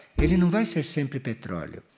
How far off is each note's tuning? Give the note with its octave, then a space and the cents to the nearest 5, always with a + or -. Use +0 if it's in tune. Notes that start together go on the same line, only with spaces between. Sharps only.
E4 +45